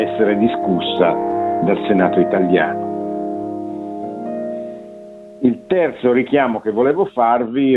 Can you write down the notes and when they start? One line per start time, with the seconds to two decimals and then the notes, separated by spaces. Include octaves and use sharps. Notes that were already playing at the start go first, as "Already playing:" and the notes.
Already playing: G#2 F3 D#5
0.28 F3
0.62 G#2 F4
0.87 A#4
0.96 F3 G#4
1.30 G#2 F4
1.64 F3
1.98 G#2 D#5
2.32 F3
2.66 G#2
3.00 F3
3.35 G#2
3.69 F3
4.02 A#2 F5
4.26 D#5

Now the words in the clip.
essere discussa dal Senato italiano. Il terzo richiamo che volevo farvi